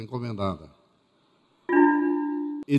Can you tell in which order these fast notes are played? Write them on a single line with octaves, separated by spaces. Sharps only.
F4 D4 E4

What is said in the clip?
encomendada. E